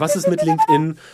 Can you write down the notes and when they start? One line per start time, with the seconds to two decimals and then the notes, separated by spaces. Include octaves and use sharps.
0.08 D5
0.23 C#5
0.38 D#5
0.48 G#5
0.58 A5
0.68 A#5